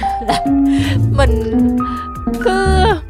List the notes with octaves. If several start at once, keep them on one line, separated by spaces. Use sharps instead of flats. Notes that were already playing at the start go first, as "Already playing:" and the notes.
G5
F5
C#4
G2
A2
C2
A4
B3
D#6
A#3
F#6
D2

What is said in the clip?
là mình cứ